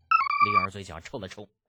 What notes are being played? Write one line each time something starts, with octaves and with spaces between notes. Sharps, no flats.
E6
C#6
D6